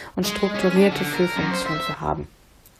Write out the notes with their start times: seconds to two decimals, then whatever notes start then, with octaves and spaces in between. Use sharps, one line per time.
0.24 G#3
0.55 C#4
0.76 D4
0.92 D3
1.13 A#4
1.36 F#2
1.51 C5
1.66 E5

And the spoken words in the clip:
und strukturierte Fühlfunktion zu haben.